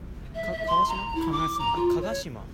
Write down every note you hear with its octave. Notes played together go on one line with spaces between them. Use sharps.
E5
E5
C6
A#5
E4
D6
A#5
F4
C#5